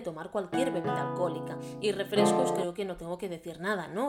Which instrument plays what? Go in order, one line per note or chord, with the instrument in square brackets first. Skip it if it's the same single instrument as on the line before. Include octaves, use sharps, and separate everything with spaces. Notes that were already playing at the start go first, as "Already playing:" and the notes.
[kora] E3 F#5
C#3 B3
D3 F3 G#3 C4